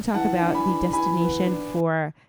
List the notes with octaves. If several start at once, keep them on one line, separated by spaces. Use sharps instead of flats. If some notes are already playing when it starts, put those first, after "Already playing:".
E3 F#5 A5
D4
G#5 B5
E3
E3 G#5 B5
B3
D4